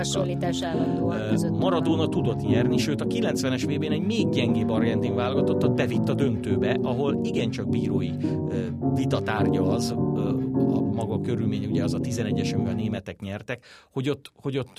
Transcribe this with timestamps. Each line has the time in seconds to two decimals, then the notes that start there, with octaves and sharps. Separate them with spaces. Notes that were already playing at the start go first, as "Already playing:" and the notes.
Already playing: C#2
0.15 C#3 F3
0.43 F2
0.72 C3 F3 A#3 C#4
1.01 A1
1.30 G#2 E3
1.59 G#1
1.88 G2 D#3
2.16 C#2
2.45 B2 G#3 C4 D#4
2.74 A2
3.03 F#3 A#3 C#4
3.33 G#1
3.61 G2 D#3
3.90 G#2
4.19 D#3 F#3 B3 E4
4.48 D#2
4.77 D#3 G3 B3
5.06 G2
5.34 D3 F#3 B3 D4
5.63 B1
5.92 A2 E3
6.21 E2
6.50 B2 G3
6.79 D#2
7.08 D#3 F#3 A#3
7.37 F1
7.65 D#2 D3 F#3
7.94 G1
8.23 F#2 D#3
8.52 F#1
8.82 F2 C#3
9.10 G2
9.39 D3 F#3 A#3 C#4
9.68 D#2
9.97 D3 F#3
10.26 C2
10.54 C3 F3 A3 C#4
10.83 G2
11.12 D3 F3
11.41 F1
11.70 E2 C#3 E3
11.99 G1
12.28 F2 D3 F3 A#3
12.57 A#1